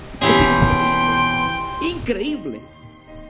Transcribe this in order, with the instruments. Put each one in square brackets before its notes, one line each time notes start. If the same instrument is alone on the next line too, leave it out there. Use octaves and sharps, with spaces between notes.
[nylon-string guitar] B2 E3 C#4 [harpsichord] G4 G#4 [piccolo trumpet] G5 [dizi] C6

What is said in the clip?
Es increíble, increíble,